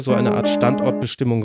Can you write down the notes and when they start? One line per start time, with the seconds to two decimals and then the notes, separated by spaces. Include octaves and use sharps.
0.09 G#3
0.26 G#4
0.43 D4
0.62 G#3
0.80 D4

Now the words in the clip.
so eine Art Standortbestimmung